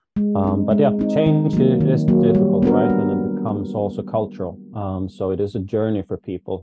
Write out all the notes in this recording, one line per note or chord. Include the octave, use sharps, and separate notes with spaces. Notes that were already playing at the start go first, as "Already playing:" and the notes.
G#3
C4 D#4
G#3
C4 D#4
D#3
F#3 A#3
D#3
F#3 A#3
G3
B3 D4 F#4 A#4
G3